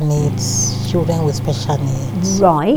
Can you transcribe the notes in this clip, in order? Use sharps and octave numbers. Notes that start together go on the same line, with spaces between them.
G#2 C3 F#3